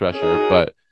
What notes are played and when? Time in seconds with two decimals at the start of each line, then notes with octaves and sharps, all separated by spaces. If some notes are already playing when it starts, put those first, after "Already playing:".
0.11 C#4 G#4
0.22 D#4
0.31 F#4
0.41 A#4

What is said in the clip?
rusher, but